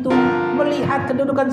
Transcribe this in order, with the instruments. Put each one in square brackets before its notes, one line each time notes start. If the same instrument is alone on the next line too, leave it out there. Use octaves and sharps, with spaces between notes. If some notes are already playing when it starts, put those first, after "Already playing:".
[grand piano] G2 D3 F3 F4 A#4